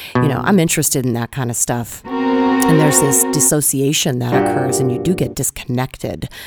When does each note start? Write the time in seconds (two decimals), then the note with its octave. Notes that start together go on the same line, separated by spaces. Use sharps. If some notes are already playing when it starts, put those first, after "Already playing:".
0.15 B2
2.06 B3 C4 F#4 A#4
4.32 G2 A#2 F#4 G4